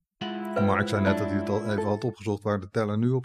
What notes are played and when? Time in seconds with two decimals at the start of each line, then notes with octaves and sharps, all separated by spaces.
0.21 G#3 E4 F4 F#5
0.56 B4 C5 E5 G5
1.05 F#3 D4 D5
1.78 A4